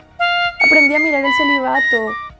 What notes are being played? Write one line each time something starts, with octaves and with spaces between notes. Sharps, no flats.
F5
C#7
C7
B5
A#6
D6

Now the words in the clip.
Aprendí a mirar el celibato